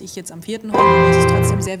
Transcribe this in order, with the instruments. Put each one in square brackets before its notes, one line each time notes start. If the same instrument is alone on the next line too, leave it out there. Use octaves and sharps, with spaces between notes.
[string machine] F2 A#2 E3 [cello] G4 C5 [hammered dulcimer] B5 C6